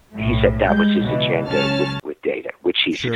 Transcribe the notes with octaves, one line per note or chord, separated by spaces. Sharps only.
B1 A2
G3 G#3 G6
C#2 B2 E3
C#2 F#3 C#4 A5 F6 A6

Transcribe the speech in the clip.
He said that was his agenda with, with data, which he Sure.